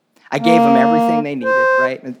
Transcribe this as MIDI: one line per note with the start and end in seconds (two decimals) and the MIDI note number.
0.41 1.19 58
1.43 1.85 72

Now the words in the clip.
I gave them everything they needed, right?